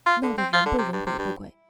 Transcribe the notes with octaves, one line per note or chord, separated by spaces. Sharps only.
F4
D3
C4
F4
D3
C3
G2
C3
G2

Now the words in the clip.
闹得人不人鬼不鬼，